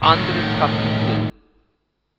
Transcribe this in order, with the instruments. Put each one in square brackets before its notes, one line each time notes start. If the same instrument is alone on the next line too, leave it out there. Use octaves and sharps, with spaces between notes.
[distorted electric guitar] A2 D#3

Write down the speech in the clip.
anderes Kapitel